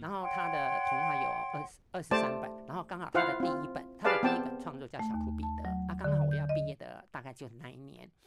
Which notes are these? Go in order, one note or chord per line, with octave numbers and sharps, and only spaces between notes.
C#5 F#5 G5 C6
A3 G4 C5 D5 A5
E4 F4 C5 F5 F#5
C4 F4
G4 G#4 B4 D5 F5 A5
B3 C4 G5 A5
A3
D#2
A5
F#3
D3
G6
D#5